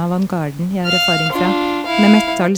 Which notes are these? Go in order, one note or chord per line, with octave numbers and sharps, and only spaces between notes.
F5 F6
D4 F4
E4 F5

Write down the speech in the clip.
av avantgarden jeg har erfaring fra. Det er metall,